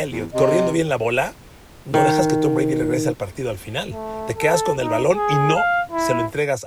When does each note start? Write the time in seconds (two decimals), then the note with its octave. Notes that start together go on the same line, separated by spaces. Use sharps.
0.10 E2
0.33 C3 D#5
1.94 D#3
3.92 A3
4.36 A4
4.81 D#4
5.15 G#4
5.56 F5
5.92 E4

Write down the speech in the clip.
Elliott corriendo bien la bola, no dejas que Tom Brady regrese al partido al final. Te quedas con el balón y no se lo entregas